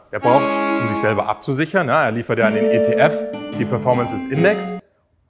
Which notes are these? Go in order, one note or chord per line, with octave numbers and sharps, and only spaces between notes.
G#3 C#4 E4 C#6
A3 A#3 A4 D5
D4
D2 G#2 D3
C4
F#3 G#4 F5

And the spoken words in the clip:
Er braucht, um sich selber abzusichern, ja, er liefert ja an den ETF die Performance des Index,